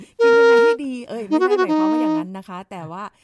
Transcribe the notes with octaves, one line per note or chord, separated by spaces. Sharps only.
A#4
D#4
F#4
G#4
F#4
D#4